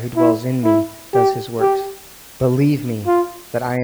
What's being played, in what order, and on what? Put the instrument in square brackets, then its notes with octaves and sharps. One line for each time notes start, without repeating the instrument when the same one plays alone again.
[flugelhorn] E4
E4
G4
G4
F4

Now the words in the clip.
who dwells in me does his works. Believe me that I